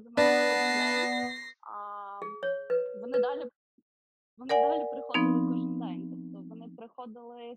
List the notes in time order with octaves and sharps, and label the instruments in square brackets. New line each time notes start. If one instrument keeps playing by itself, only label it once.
[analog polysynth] B3 [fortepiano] D4 [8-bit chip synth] B4 A5 [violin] A#6 C7
[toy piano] G#4
C#5
B4
B4
[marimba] A#4 D5 F#5 G#5
F3 B3 C4 D#4